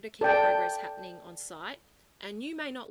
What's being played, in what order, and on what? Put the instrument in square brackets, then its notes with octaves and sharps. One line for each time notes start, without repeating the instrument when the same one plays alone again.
[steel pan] A4 D5 G5 A5